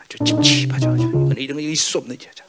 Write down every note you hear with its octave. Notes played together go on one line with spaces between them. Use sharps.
A#2 D4
D#4
D4
C#3
C3
C3
B2 D#4
E4
C#3 F4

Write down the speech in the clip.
저 찝찝하죠. 이건 이런 거 있을 수 없는 일이야.